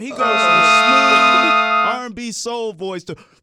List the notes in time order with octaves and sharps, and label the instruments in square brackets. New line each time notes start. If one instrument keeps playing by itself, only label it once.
[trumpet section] A3 F5 D#6